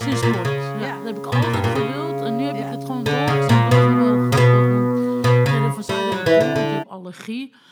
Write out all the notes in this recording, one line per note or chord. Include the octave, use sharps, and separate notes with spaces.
A#2
A#2
A#2
A#2
C#3
B2
A#2
G2
A#2
C#3
D3
C#3
A#2
B2
C#3
B2
B2
C#3
G3
F#3
E3
D3
D3